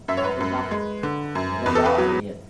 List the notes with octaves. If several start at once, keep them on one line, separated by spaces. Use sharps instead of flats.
F#2 E5
C#5
B4
F#2
G#3
D3
F#2
E2 B4
A4
B4
F#3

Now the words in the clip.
à, tùng lâm. Nơi đó thì